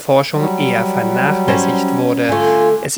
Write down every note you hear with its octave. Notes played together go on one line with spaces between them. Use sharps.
F#3 G3
C#4 C5
D3 A3 F4 G#5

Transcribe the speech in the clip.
Forschung eher vernachlässigt wurde. Es